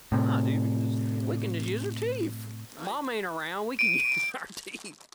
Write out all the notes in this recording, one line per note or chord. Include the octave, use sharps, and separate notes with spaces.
A2 C3
D7 D#7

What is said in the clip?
nah, dude. We can just you know We can just use our teeth. Mom ain't around. We can use our teeth.